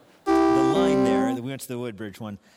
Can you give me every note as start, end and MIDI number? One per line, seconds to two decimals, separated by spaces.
0.27 0.74 64
0.27 0.71 67
0.75 1.21 55
0.75 1.34 60